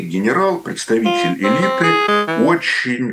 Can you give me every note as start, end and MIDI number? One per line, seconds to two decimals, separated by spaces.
1.06 1.29 65
1.44 1.60 60
1.62 1.83 60
1.83 2.04 68
2.08 2.22 56
2.28 2.53 52